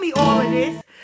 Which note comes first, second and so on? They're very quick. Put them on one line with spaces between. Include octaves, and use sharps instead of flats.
A3 B4 E4 A#4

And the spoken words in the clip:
me all of this,